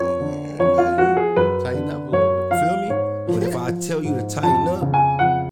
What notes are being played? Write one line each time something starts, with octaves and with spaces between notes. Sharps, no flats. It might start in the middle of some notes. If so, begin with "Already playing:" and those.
Already playing: F2 C#5
D3
F2 C#5
F4
F3 F#4
G#4
F#2 B4
D3
F#2 C#5
F3 F5
G#2 C#5
F3
F3
G#2
F2 A5
C#3
G#5
F2 F#5